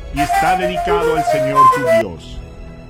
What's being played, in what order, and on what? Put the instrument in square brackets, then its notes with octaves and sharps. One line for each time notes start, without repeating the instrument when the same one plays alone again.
[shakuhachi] F5
G5
F#5
D#5
F5
G#4
A#4
F5
D#5
C6
B4
E5